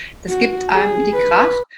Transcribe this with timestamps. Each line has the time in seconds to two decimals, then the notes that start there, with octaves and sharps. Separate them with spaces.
0.29 F#4
0.72 G#4
1.14 B4